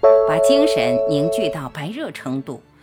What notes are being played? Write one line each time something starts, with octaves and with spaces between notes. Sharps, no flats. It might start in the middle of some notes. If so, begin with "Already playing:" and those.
A4 C#5 E5